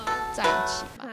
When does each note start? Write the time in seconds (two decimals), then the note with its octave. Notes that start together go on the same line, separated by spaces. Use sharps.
0.07 B2 A4
0.44 F#3 A3 B4